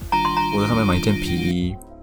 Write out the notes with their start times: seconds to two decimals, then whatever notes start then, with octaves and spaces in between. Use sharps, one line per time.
0.12 D#3 G3 D4 F4 A#5
0.25 C6
0.37 A#5